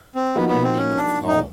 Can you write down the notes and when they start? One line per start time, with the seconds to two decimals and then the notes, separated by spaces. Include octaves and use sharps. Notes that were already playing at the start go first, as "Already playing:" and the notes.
0.15 C4
0.35 F3 A#3 B3 D#4 F#4
0.49 B3
0.63 C4
0.77 C#4
0.97 D4
1.27 D#4